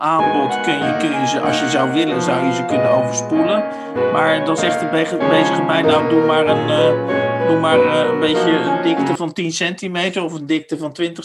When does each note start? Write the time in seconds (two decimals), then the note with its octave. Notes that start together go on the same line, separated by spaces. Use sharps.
0.19 D#3 G#3 B3 F#4 G#5
0.50 F#5
0.81 D#3 A#3 D#4
1.13 G#5
1.43 D#3 A#3 D#4 F#5
2.07 F3 B3 F#4
2.39 F5
2.69 A#2 G#3 B3 F#4 D#5
3.32 D#3 A#3 C#4 D#5
3.95 B2 G#3 B3 F#4 B4
4.27 C#5
4.57 D#3 A#3 D#4 F5
5.20 C#3 F3 G#3 C#4 C#5
5.83 B2 A#3 D#4 A#4
6.15 A#4
6.45 A#2 F#3 C#4 F4 G#4
6.77 B4
7.08 A#2 G#3 C#4 F#4 C#5
7.40 B4
7.71 B2 F#3 B3 B4
8.02 A#4
8.34 F3 A#3 D#4 F#4
8.66 C#4
8.97 C#3 F#3 C#4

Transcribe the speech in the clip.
aanbod, kun je, kun je ze, als je zou willen, zou je ze kunnen overspoelen. Maar dan zegt de bezige bij, nou doe maar een, uh, doe maar, uh, een beetje een dikte van 10 centimeter of een dikte van 20